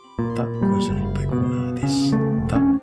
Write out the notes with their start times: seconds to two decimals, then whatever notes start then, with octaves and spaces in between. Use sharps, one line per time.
0.19 A#2
0.62 G3
0.90 F#1
1.32 B2
1.83 C#3
2.13 A3
2.38 E1
2.56 C#4